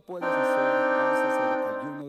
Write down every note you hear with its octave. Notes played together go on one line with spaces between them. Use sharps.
C4 D4 D#4 G5